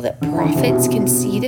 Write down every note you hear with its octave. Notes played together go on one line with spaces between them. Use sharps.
D3
E3
D3
C3
B2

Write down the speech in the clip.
that prophets can see the